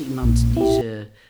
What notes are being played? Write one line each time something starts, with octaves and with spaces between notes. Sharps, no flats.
A#1 A#2
E4 G4